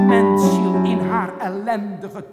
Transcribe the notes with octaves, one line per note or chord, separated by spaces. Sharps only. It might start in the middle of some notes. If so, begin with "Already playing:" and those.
Already playing: G3 D4 D5 E5 A5
G2 B5
F#3 C#4 E4
F#2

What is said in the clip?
mensziel in haar ellendige